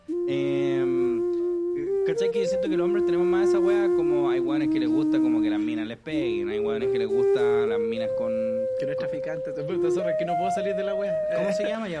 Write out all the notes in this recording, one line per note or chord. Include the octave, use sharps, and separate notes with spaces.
D#4
F4
G4
A#4
A#4
C5
D#4
F4
D#4
D#4
F4
G#4
G4
G4
G#4
A#4
C5
F4
D#5
F5
D#5